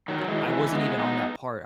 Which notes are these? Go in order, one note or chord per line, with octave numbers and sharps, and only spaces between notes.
D#3 F#3
F#3
E3 G#3
E3 G#3
G#3 B3
B3 D#4